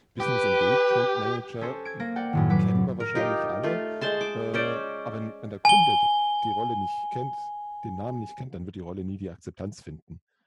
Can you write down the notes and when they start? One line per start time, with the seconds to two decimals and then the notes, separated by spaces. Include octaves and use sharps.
0.20 G4 B4
1.61 C#4 A4 C5 C#5
1.85 G#6 D7
2.00 A#3 A#6 D7
2.16 D5 F#5 G5
2.33 F#2 A2 D#3
2.49 F#3 B4 D6
3.00 A#4
3.15 D#4 F4 G4
3.63 A3 F4
4.01 G#3 C5 A5 C6
4.21 D6
4.54 C#4 C5 D5
5.65 G#5 G7